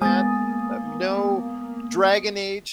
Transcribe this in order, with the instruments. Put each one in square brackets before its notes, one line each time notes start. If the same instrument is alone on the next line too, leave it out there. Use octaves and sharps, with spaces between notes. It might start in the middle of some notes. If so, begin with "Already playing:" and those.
[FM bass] G#3 [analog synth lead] A#3 [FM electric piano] B3 D#6 [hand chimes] G#5 A6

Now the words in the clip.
that. Uh, no Dragon Age,